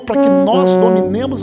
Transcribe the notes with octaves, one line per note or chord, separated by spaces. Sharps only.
C#4
F#3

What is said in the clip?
para que nós dominemos